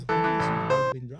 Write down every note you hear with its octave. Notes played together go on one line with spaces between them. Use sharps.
E3 A4
E3
A1
A1
C5